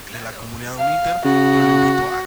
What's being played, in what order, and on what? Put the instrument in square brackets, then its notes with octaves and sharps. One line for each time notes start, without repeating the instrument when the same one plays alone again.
[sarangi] F5
[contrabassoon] C#3 [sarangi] F#4